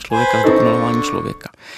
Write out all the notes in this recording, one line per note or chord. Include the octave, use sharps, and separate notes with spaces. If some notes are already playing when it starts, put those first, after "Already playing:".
B4 C5 G#5
D3 C4 D#4 A4 C#6